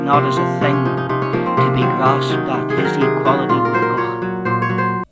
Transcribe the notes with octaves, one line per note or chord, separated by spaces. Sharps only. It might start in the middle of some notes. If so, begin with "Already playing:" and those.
Already playing: F3 A#3
C3 C4
F3
C3 C#4
C#4
F3 D#4
D#4
C3 D#4
C#4
F3 A#3
C4
C3 A#3
D#3 F#3 C4
C3 C#4
D#3 F#3 D#4
C3
G#4
D#3 F#3
A#4
C3 G#4
D#3 F#3 F#4
A#2 F4
A#4
F#3 C5
A#4
A#2 C#5
F#3
A#2 C5
C#5
F#3
C5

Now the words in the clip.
not as a thing to be grasped at his equality with God.